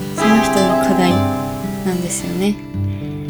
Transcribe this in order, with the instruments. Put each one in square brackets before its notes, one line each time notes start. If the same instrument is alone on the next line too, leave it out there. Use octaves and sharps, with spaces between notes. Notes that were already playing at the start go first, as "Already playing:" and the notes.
[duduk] C4 [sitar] E4 G4 G#4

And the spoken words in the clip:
その人の課題なんですよね。